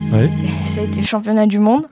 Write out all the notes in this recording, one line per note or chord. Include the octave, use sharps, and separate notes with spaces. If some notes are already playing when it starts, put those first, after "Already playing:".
Already playing: F#2 D#3 G#3 G#5 C6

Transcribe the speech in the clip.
Ouais. Ça a été le championnat du monde.